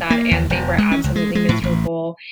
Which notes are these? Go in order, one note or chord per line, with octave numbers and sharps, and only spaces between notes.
A#3
D#2
E1
G#3
C#4
C#2
G#3
G#3
A2
A1